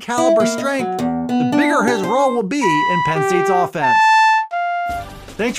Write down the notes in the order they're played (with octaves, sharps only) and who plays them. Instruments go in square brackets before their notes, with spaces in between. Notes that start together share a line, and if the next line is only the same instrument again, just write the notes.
[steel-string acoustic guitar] E4
A#3
D#5
F#3
E2
B3
D4
G4
C5
[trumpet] B5
G4
A5
F5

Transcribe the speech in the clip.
caliber strength, the bigger his role will be in Penn State's offense. Thanks